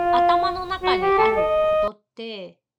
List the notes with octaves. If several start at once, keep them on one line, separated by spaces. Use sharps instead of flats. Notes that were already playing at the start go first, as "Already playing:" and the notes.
Already playing: F4
F#4
G4
A4
D#5